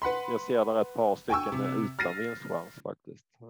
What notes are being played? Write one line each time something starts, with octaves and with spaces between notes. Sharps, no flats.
B4 F#5 B5 C6
G5 G#5 C#6 E6
C3
F6 A6 A#6 C7 D#7